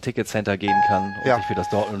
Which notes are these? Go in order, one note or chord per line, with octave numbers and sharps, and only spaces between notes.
G#5